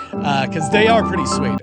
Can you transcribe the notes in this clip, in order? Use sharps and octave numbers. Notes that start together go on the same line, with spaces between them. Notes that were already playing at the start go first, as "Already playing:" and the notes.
Already playing: E6
A2 G3
G5
F2 E3 G3 A5
E6
D6
C6
C3 G3 E6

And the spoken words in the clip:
because they are pretty sweet.